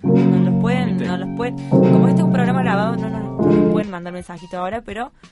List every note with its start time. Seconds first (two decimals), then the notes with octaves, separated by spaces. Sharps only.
0.03 C#3 F#3 A#3
1.71 C3 D#3 F#3 A3 C4
3.39 D3 F3 G#3